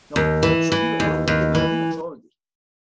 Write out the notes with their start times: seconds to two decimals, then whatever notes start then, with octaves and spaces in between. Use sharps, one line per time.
0.16 D#2
0.43 E3
0.72 E3
1.00 D#2
1.28 D#2
1.55 E3